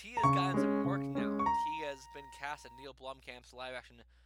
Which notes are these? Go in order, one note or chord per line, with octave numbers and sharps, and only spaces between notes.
A#5
C#3 C#6
G#3 C#4
C#3
G#3 C#4
C#6
A#5